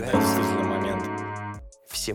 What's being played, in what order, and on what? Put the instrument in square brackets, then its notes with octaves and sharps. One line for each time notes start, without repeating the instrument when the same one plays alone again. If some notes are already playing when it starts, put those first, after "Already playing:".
[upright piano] G#2 [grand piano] F#3 A3 C#4 F#4 A4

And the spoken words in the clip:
да, действительно момент все